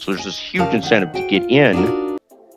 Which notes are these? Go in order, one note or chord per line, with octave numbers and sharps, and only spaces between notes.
D#5 G#5
C#3 G3 A#4 D5 F5 A5
D#3 F#5
F#4 G#4 G5
F4
D4 D#4 F4 F#4 A#4